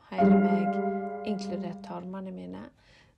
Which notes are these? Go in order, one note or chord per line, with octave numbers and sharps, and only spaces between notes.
G3 G#3 F5